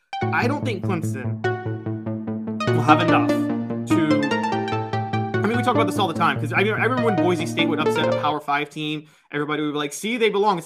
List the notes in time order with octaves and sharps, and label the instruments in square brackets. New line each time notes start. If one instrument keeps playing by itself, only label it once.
[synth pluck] G5
A2 F#4 F#5
A2
A2
A2
A2
A2
A2 F#4 F#5
A2
A2
A2
A2
A2
D#5
A#2 F#4 F#5
A#2 D#4 D#5
D#5
A#2 D4 D5
A#2 D4 D5
A#2
A#2
A2 D#4 D#5
A2 C5 C6
A5
A2 A#4 A#5
A5
A2 G4 G5
G5
A2 A4 A5
A2 G4 G5
A2 G4 G5
A2 F#4 F#5
A2 F#4 F#5
A2 D4 D5
A2
A2
A#2
A#2
A#2
A#2 D#5
F#5
A#2 D#4 D#5
A#2
A#2 D4 D5
A#2
A4
A#4
A#2 C5
D5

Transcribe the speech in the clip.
I don't think Clemson will have enough to I mean, we talk about this all the time because I, I, remember when Boise State would upset a Power Five team, everybody would be like, "See, they belong." It's